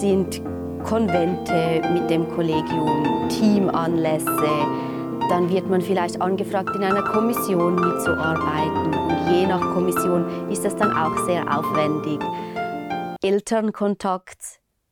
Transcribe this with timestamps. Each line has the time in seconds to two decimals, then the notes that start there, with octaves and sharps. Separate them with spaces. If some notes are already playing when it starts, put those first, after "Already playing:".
Already playing: F2 D3 G5
0.11 F2
0.27 A3
0.45 F2
0.62 D3
0.80 F2
0.97 A3
1.08 F5
1.13 E3 G5
1.32 A#3
1.49 E3 F5
1.66 F4
1.83 E3 G5
2.00 A#3
2.18 E3
2.36 F4
2.52 E2 A#5
2.70 C3 A5
2.87 A#3 A#5
3.05 E3 A5
3.22 E2
3.39 C3
3.56 A#3
3.73 E3
3.91 C3
4.08 E3
4.26 E4 E6
4.38 A#3 D6
4.49 C6
4.59 C3 A#5
4.78 E3
4.95 E4
5.12 A#3
5.21 A#5
5.29 A2 C6
5.46 F3
5.64 A2
5.82 A3
5.98 A2
6.15 F3
6.33 A2
6.50 A3
6.67 E3 E6
6.85 A3
6.91 E6
6.98 D6
7.02 G4 E6
7.14 D6
7.19 C4
7.37 E3 D6
7.54 A3
7.60 C6
7.71 G4
7.78 D6
7.83 E6
7.88 C4
8.06 F2 F6
8.23 E3 F6
8.36 D6
8.41 D4 C6
8.57 G3 A#5
8.75 F2 A#5
8.93 E3 A5
9.09 D4 G5
9.27 G3 G5
9.44 F3 A5
9.61 C4 D6
9.79 A4
9.96 E4 E6
10.14 F3
10.31 C4
10.48 A4
10.66 E4
10.83 A#2 E6
10.94 D6
11.00 G3 C6
11.17 A4 D6
11.35 D4
11.52 A#2 D6
11.63 C6
11.69 G3
11.75 D6
11.87 A4
12.03 D4
12.21 F3 A5
12.39 A3
12.55 A4 F5
12.73 D4
12.90 F3 G5